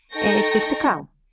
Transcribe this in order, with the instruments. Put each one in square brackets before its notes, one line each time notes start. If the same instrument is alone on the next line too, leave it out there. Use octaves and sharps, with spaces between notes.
[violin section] D#4 A4 G5 C#6 A#6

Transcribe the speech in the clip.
ε, εκπληκτικά.